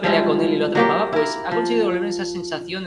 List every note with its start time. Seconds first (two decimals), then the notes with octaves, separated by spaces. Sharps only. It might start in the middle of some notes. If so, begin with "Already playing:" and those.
0.04 F3 G3 G#3 E4
0.75 F#3 A#3 G4
1.13 E4 A#4
1.51 F3